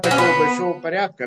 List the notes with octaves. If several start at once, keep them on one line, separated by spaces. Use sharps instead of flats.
F#3
C#4
B3